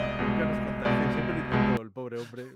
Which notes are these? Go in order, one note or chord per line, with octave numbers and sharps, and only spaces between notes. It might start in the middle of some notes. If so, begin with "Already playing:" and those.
Already playing: C2 B2 G#3 D5 D#5
C2 B2 G#3
C2 B2 G#3 D5
C2 B2 G#3